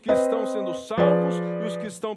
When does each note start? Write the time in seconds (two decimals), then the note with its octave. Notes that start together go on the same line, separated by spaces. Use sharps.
0.08 C4 B4 D#5
0.97 F3 G#4 B4 D5